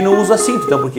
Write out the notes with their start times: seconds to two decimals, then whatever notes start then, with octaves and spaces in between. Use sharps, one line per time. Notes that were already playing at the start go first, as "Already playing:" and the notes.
Already playing: F#5
0.12 F4
0.40 G#4
0.68 G#4